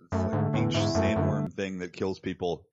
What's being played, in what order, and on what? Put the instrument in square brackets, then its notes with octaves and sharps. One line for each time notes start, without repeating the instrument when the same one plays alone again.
[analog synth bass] F#2 [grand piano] A3
[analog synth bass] G#2 [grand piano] D3
[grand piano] E2 [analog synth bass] A2
[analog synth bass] G#2 [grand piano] E4
[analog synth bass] F#2 [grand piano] A3
[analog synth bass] F#2 [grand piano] D3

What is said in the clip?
It's like beach sandworm thing that kills people.